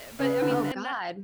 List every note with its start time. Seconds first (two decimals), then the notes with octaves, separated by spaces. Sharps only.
0.19 C#3 B4
0.42 D3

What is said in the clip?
But I mean, Oh, and that God.